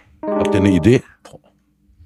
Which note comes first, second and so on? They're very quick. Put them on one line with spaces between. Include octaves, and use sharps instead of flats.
D#4 G#3 G4 D4